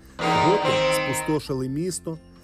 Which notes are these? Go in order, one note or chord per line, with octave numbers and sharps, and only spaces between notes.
E2 A#3 D#4
D#3 C4